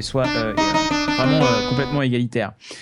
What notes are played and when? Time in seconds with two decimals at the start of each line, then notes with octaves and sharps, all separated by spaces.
0.24 D4
0.57 D#4
0.74 D#4
0.91 D4
1.08 D4
1.24 C4
1.41 B3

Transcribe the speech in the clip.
soit vraiment complètement égalitaire.